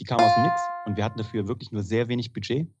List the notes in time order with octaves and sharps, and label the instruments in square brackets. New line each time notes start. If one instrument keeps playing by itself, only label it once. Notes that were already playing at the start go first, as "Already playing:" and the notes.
[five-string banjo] F4